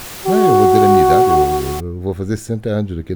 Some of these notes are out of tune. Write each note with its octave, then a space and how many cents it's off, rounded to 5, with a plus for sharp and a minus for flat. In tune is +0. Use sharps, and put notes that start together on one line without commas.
F#4 +5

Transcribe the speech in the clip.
Não, eu vou dizer a minha idade, eu, eu vou fazer 60 anos daqui a